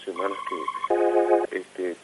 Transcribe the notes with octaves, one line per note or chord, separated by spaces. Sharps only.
C6 C#6
F4 G#4 C5 D#5 F#5 G#5